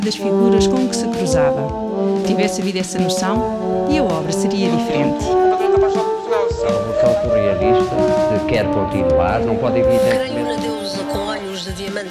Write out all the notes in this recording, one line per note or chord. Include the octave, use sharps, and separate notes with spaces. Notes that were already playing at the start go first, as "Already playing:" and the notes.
G3
A#3
C4
A3
G3
F#3
F#3
A3
F#3
G3
A#3
D4
F#4
G4
A4
A#4
D5
D#5
D5
F#4
D#4
D4
C4
A#3
C4
D4
D4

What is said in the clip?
das figuras com que se cruzava. Tivesse havido essa noção, e a obra seria diferente. Eu estou completamente apaixonado por Portugal. Sim. A Revolução Surrealista quer continuar, não pode evidentemente... Creio na deusa com olhos de diamante.